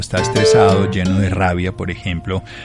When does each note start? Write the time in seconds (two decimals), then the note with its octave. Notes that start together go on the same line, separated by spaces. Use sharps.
0.17 A#2 G4 A5
0.36 A4 C5 D5 E5
0.69 A#2 F#3
1.05 C#4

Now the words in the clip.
está estresado, lleno de rabia, por ejemplo,